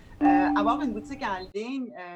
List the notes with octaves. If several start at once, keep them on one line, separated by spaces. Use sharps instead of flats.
D4 G5